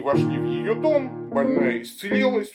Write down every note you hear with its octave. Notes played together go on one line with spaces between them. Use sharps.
A#2 D#3
A#3
C4
F3 A#3
G#3 C4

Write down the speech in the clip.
вошли в ее дом, больная исцелилась,